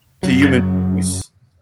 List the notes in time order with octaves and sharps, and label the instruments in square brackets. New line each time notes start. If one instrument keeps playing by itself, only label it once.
[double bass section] F#2 [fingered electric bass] C#3 F#3